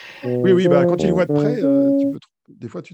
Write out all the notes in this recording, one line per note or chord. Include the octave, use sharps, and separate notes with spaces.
B2
F3
D#2
D3
C#4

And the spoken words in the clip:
Oui, oui, bah, quand tu le vois de près, euh, tu peux des fois, tu